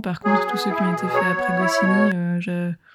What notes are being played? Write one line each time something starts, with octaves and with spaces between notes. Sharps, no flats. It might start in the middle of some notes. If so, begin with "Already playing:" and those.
F#3 G#4
B3
E4
B2
F#3 C#5
B3
E4
B2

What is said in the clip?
Par contre, tous ceux qui ont été faits après Goscinny, je,